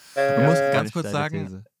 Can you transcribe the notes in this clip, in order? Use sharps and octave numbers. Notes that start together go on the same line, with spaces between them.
C#3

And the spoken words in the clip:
Man Ja, muss ganz meine kurz sagen, These.